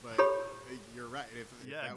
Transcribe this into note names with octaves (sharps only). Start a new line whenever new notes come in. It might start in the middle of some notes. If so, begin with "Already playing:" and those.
G4 A4 C#5 B5